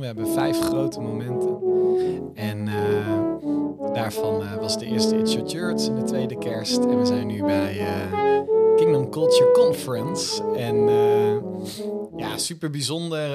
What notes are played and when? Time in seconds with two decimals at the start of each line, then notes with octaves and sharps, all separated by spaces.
0.17 D2 C#3 G#3 E4
0.54 D2 C#3 G#3
0.90 F#2 D3 G#3
1.26 A2 E3 G#3 F#4
1.62 A2 E3 G#3 F#4
1.98 E2 C#3 F#3
2.35 G#2 G#3
2.71 D2 D3 F#3 G#4
3.06 D2 D3 F#3 E4
3.43 F#2 D3 G#3 D4
3.79 G#2 G#3 C#4
4.14 D2 D3 G#3 A3
4.51 A2 G#3 A3
4.87 G#2 G#3 A3
5.23 E2 D3 F#3
5.59 D2 D3 F#3 A3
5.96 E2 B2 F#3
6.32 G#2 E3 G#3
6.68 F#2 C#3 F#3 B3
7.04 E2 B2 G#3
7.40 G#2 F#3 D4
7.76 F#2 E3 G#3 G#4
8.12 F#2 C#3 F#3 G#4
8.49 A2 F#3 A4
8.85 G#2 F#3
9.20 G#2 F#3 B4
9.57 F#2 D3 F#3
9.92 F#2 C#3 E3 B4
10.29 G#2 G#3 A4
10.65 D2 C#3 E3 G#4
11.01 A2 F#3
11.37 G#2 F#3
11.74 A2 G#3
12.10 D2 C#3 E3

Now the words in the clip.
We hebben vijf grote momenten. En eh, daarvan was de eerste It's Your Church en de tweede kerst. En we zijn nu bij Kingdom Culture Conference. En ja, super bijzonder.